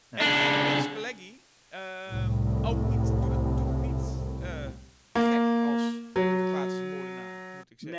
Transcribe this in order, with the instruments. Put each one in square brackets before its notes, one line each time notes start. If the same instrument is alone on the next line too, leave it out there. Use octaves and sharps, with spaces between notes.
[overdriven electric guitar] C#3 D4
[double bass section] C2 A2
[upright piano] A#3
F#3